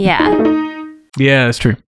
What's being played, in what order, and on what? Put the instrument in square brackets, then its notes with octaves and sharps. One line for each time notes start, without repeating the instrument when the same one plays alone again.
[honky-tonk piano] D#4
G#4
D#4
A3
D#4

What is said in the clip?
Yeah. Yeah, it's true.